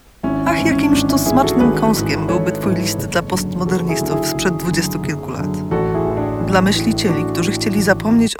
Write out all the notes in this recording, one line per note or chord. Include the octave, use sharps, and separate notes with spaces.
G#1 C#4 E4
C#4 E4
G#2 E3
C#4
G#1 D4
C#4 E4
G#2 E3 E4 G#4
F#4 A4
G#1 G#4 B4
G#2 E3
G#1 A4 C#5
G#2 E3
F#1
F#2 D3 F#3
F#1 F#4 A4
E4 G#4
F#2 D3 F#3
E4 G#4
F#1
F#2 D3 F#3
F#1
F#2 D3 F#3
A1 F#4 A4
E4 G#4
A2 E3
D4
A1
A2 E3
A1 D4 F#4
A2 E3
A1
A2